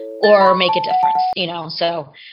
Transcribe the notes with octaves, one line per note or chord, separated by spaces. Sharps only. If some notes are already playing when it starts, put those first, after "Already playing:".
Already playing: E4 A4 C#5
A6
B5
C#6
A5
F#5
A5
F#5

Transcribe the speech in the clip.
or make a difference you know so